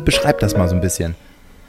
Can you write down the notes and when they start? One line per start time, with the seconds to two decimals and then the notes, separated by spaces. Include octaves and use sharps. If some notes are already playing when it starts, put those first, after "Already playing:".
Already playing: F4 B4
0.13 A#4 C#5
0.42 D#4
0.55 B4 D#5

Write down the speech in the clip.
Beschreib das mal so ein bisschen.